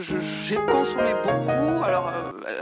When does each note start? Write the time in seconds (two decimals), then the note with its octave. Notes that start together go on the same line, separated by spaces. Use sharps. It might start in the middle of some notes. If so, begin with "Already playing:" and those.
0.08 D#3 G#3 D#4
0.56 G#4
0.68 F#4 A#4
0.98 C5 D#5
1.28 C3 D#3 A#3 F4 C#5 F5
1.48 D#5 F#5
1.68 D#5 F#5
1.88 C#5 F5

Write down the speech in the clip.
je- j'ai consommé beaucoup. Alors, euh,